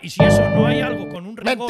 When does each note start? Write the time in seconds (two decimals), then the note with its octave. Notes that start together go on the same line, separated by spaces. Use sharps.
0.20 G#1 D5
0.54 D3 A3